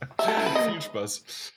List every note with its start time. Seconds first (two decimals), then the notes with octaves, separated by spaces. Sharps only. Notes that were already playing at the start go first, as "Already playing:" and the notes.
0.19 E5
0.28 A4
0.37 E4
0.46 B4
0.55 D#5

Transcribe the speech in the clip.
Viel Spaß.